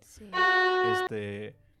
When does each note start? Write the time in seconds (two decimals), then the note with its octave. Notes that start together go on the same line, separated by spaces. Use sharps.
0.33 F#4